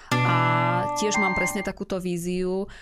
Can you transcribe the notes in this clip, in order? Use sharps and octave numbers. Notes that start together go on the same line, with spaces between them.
B2 D4 A5
G5 A#5 C6 C7